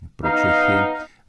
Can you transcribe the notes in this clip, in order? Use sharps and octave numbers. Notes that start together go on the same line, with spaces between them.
B3 D#4 F5